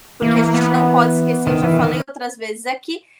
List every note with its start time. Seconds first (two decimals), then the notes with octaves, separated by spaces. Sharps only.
0.22 E3 A#3
0.54 B3
1.47 D#3
1.63 E3
1.79 D#3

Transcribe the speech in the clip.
Porque a gente não pode esquecer, eu já falei outras vezes aqui,